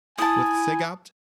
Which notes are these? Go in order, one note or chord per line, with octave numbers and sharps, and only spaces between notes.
E4 G#5 A5 D#6